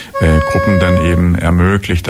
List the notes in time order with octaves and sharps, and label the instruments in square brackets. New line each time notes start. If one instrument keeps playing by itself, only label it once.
[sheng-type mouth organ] C#5